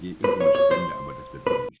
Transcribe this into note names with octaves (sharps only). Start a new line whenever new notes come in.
B4
C#5
C#5
C5
B4